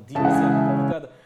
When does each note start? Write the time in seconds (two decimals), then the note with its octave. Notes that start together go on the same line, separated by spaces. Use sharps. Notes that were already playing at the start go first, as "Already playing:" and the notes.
0.15 C#3 E3 G#3 A5
0.25 F#5
0.34 G#5
0.51 E5
0.69 C#5